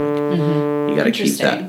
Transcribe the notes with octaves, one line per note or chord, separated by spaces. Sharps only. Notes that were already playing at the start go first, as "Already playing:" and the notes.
Already playing: D3
D3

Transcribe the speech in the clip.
Like mm-hmm. you got to keep that.